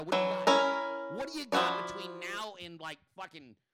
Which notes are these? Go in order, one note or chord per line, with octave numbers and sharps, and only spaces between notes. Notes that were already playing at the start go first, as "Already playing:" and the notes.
E3 F#3
C#4 E4 A#4
F3 E4 F#4 C#5 D5